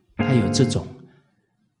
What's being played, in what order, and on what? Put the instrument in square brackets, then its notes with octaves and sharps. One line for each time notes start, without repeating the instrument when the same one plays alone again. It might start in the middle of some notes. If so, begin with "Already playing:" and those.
[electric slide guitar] G#2 D3 A#3 G#4 C5 F5